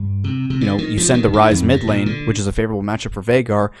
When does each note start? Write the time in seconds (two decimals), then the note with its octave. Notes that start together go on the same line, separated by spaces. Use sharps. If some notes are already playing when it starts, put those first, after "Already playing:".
Already playing: G2
0.24 C3
0.50 C3
0.61 D3
0.78 D#3
0.97 F3
1.11 F3
1.15 D#3
1.33 D#3
1.51 F2
1.69 G2
1.87 A#2
2.06 D3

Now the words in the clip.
you know, you send the Ryze mid lane, which is a favorable matchup for Veigar,